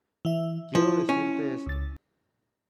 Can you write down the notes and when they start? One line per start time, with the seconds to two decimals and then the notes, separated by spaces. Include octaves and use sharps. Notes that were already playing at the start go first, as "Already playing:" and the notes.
0.25 E3 E5
0.75 F3 E4
1.09 C#4
1.66 C#2 A6